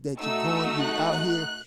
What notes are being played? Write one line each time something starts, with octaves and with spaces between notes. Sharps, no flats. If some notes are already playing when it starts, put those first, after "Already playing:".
A3 D#4 F#4 E6
F#6